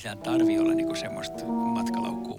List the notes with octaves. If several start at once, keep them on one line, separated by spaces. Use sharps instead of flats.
G3
E3
E4
G4
F#5
A#2
A#3
F#3
G#5